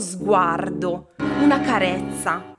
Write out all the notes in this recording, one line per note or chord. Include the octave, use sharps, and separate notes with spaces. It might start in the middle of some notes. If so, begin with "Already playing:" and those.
D2
C#2 G2 B2